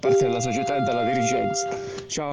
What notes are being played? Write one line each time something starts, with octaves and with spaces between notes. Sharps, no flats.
G4 F5